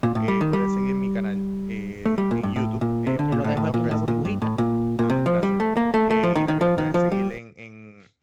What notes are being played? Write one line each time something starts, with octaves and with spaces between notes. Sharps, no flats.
A#2
A2
G3
D#3
G3
A3
G3
A#2
G2
A2
A#2
C3
D3
A#2
A2
A2
A#2
A2
A#2
G2
A2
A#2
A#2
C3
F3
G3
A3
A#3
A3
A3
F3
D#3
D#3
F3
D#3
F3
G3